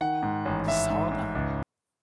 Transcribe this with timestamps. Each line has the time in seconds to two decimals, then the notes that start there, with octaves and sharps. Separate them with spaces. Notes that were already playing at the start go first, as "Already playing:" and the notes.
0.01 D#3 F#5
0.22 G#2
0.45 A1
0.67 A1 E5
0.90 G#2
1.12 G#2
1.35 C#2